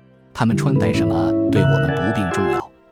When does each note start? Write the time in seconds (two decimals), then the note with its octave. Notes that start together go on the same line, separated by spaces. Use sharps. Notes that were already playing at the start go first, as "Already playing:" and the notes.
0.51 D3 E3 G3
0.76 G#2 E3 A3 B4
0.94 G#2 C#4 E4
1.56 C#3 A#4 E5 F#6
1.88 D5 E5 F#5 G#5 A5
2.31 F4 G4 F#5 G#5 C6 E6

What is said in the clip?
他们穿戴什么对我们不并重要。